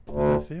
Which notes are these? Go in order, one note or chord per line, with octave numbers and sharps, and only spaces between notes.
D2